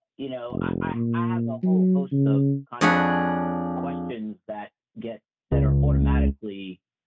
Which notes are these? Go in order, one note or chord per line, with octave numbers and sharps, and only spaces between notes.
F1
A#2
F#3
C#3
F2 D4 G#4 C#5 F#5 B5
C#2